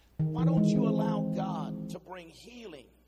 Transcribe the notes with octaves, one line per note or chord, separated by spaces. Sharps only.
D#3
E3
G#3
C4